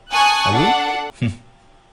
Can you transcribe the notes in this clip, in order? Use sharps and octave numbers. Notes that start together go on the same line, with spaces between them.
G#5 A5 C#6 D#6 F#6
D4 A4 F#5